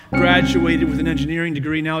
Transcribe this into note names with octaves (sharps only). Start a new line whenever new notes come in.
C2 C4 C#4 F6 C#7